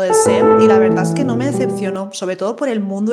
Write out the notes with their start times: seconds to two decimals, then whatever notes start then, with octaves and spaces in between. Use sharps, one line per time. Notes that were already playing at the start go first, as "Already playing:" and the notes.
0.10 A4
0.25 A2 B4
0.42 A4
0.57 A2
0.89 E3
1.21 B2
1.53 G3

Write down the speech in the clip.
del SEM y la verdad es que no me decepcionó, sobre todo por el mundo